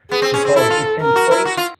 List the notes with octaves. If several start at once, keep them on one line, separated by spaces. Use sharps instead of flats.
B3 G#4
C4
C#4
C4
E4 A4
F4
A#4
F#4
E4
F#4
F4